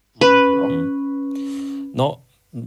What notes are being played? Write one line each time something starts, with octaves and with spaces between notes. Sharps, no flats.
C#4 B4